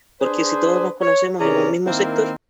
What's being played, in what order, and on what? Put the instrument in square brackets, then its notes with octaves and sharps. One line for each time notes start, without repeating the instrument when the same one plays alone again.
[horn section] D4 G#4 B4 C5
C#5
C3 E3 C#4 G#4 D5 A#5
D#3 A#3 C4 E4 A#4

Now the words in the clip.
Porque si todos nos conocemos en un mismo sector,